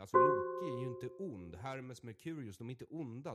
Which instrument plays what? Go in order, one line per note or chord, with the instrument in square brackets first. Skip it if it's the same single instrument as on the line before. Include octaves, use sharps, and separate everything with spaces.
[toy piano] F#4 G4 C5 C6